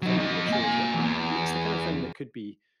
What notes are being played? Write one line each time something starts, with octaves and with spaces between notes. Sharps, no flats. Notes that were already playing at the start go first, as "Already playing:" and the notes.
F#3 D#4
F2 D#5
A#3 G#5
E2